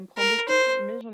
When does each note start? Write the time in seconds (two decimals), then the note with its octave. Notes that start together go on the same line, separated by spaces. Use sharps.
0.18 A#4
0.48 C5